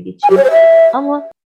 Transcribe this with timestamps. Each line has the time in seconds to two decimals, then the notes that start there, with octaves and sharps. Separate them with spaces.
0.23 G#5
0.30 G4
0.37 C#5
0.44 C5
0.51 E5